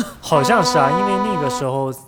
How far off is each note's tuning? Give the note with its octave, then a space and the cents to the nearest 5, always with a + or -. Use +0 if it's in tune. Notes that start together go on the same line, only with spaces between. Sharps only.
B3 +15 B4 -5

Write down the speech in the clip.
好像是啊，因为那个时候